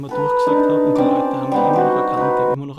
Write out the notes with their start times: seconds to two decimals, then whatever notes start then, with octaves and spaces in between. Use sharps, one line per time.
0.09 A4 B4 A#5
0.46 D4 D#4
0.95 C4 C#4 D5
1.52 G3 B3 D#4
1.73 F#4 C5
2.14 D#4 B4